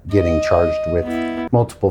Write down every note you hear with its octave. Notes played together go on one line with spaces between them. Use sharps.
D#5
B3 E4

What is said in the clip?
getting charged with multiple